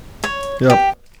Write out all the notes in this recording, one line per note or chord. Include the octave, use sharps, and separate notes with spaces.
C#5
G4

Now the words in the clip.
Ja.